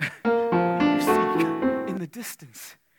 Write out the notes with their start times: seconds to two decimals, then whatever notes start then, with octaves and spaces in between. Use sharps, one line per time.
0.25 A#3
0.52 F3
0.80 D4
1.07 A3 F#4
1.35 E3
1.62 C4